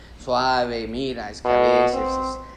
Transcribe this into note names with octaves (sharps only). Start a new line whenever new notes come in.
B2
C4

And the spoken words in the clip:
suave, mira, es que a veces es,